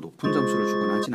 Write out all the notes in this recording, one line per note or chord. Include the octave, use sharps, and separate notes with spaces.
G#3 F4 G#4 C5 C#6 A6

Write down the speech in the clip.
높은 점수를 주거나 하진